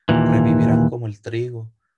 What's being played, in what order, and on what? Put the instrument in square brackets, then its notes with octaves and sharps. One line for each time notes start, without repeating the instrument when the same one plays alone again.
[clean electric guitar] D#2 A#2 E3